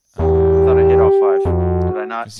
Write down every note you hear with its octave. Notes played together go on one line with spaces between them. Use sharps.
E2 G4
F2 F#4